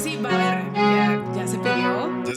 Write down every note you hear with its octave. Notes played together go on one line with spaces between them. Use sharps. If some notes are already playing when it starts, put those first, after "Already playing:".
Already playing: C#3 G#3
F#3 F#4
G#3 G#4
B2 F#3
B3 B4